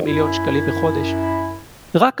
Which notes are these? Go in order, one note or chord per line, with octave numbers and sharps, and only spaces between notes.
F#2 E4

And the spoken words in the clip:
כן. מיליון שקלים בחודש, רק